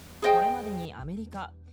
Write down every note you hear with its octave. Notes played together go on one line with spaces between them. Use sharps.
G#4 C5 D#5 G5